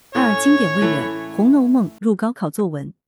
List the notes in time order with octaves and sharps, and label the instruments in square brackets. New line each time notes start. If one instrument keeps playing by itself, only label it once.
[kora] A2 A3 C#4 [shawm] C#5
[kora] E3 A3 E4